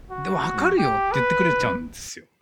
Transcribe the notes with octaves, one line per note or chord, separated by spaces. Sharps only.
F#4
G4
B4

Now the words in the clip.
で、わかるよって言ってくれちゃうんですよ。